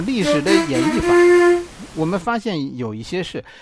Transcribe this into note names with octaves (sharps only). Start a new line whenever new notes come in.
D4
E4
E4
D#4
E4
F4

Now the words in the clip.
历史的演绎法。我们发现有一些是